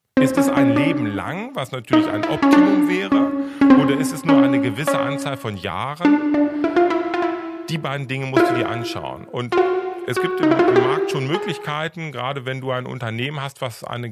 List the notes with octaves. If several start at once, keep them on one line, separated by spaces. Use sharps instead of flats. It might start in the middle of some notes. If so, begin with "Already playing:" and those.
C4
C#4
C#4
D4
D#4
E4
C#4
D4
C#4
C#4
C4
C#4
C#4
D4
D4
E4
F4
E4
F4
E4
E4
F4
F4
F#4
F#4
D#4
E4
F4
F#4
G4
G#4